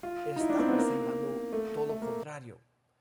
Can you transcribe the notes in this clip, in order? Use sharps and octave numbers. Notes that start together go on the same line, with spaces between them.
F4
D#4
E4
D4
C4
B3
A#3
A3
A3
A#3